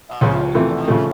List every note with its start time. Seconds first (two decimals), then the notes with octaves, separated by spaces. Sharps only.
0.21 C#2 C#3 F3
0.55 F2 C3 E3 A3
0.87 C#3 F3 A3